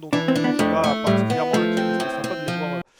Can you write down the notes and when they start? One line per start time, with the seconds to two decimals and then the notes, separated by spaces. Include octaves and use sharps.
0.13 E3 D4
0.28 C4
0.36 D4
0.44 B3
0.59 F2 A3
0.84 A3
1.07 A2 G3
1.30 B3
1.53 F3 A3
1.77 C4
2.00 A2
2.24 C4
2.48 F3